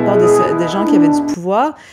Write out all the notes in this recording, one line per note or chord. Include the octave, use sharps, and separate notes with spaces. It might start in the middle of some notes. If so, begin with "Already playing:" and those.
Already playing: B2 G#3 B3 E4
G#4
E4
D4